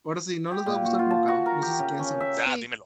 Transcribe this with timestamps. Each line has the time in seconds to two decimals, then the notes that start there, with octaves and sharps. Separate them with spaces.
0.52 G4
0.66 A#2
0.85 F#4
0.99 F4
1.11 A5
1.28 F#4
1.46 A#4
1.62 G4
1.79 C#3
1.99 C#4
2.20 E5